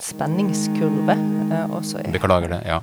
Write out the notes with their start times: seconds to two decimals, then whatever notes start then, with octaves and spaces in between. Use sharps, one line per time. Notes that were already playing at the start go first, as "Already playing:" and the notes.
0.10 D#3 G#3